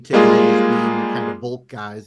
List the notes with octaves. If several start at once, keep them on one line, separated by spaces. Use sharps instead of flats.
G3 G#3 A#3 F4 G#4